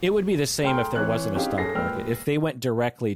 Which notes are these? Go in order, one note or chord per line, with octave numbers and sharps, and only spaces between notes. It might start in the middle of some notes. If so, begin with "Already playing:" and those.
A3 G#4 G5 A#5 C6 F6
E3 C4 C#5 F#6
C4 C#4 D#4 G4 G#4 F5
F#2 G#4 A4 A#6 C7
A#2 G#3 B4 G5 E6 F6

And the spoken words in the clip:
it would be the same if there wasn't a stock market if they went directly